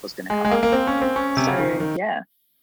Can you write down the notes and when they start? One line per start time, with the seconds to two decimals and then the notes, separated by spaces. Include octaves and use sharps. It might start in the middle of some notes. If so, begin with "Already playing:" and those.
0.30 G#3
0.45 G#3
0.52 A#3
0.63 A#3
0.72 C4
0.87 C#4
1.02 C4
1.16 C#4
1.37 C3
1.48 C#3
1.58 D#3
1.80 D#3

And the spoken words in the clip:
was going to come up. So yeah,